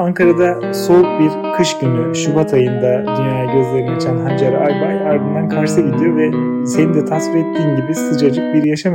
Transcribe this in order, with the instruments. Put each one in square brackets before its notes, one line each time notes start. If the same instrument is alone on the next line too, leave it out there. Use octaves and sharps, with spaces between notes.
[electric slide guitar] A#2
G3
D#4
D#4
E3
G#3
G#3
D#4
A#3
E3
G3
G3
G#2
D#3
B2
B2
G3
E4
D#4
B3
D#4